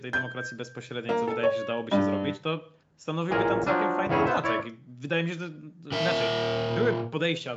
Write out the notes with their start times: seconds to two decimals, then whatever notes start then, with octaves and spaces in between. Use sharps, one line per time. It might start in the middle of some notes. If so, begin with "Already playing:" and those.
0.13 G6
1.09 A#3
1.28 A4
1.43 C#5
1.92 G2
3.31 A1 A#2 G#4 A#4
3.66 F3 F#3 D4
4.09 E2 G2 C#3 G#4 C#5 E5
4.26 B3 C5 E5
4.44 E4 C#5 D5
5.92 A#2 A#4 E5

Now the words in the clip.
tej demokracji bezpośredniej, co wydaje mi się, że dałoby się zrobić, to stanowiłby tam całkiem fajny dodatek. I wydaje mi się, że to, inaczej. Były podejścia